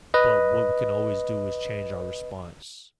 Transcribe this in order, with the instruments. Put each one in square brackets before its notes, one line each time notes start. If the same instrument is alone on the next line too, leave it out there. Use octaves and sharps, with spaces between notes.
[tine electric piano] B4 D#5